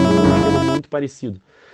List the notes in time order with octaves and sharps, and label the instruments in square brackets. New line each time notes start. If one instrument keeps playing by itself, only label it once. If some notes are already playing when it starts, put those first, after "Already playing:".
Already playing: [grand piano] F#2 [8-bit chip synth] E4
[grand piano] G#3
F#1
F#1